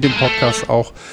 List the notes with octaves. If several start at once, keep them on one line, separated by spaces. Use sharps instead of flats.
C4
G#3
A#3
A3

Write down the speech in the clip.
dem Podcast auch,